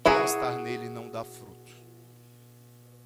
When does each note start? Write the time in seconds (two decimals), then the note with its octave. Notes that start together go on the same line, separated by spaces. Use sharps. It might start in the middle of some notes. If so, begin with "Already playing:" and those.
0.06 E4 F#4 G#4 A#5